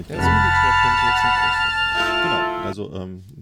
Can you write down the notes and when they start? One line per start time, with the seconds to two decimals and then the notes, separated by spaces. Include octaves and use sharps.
0.19 F1 F#5 A5 B5 F6
1.95 A3 E4 F4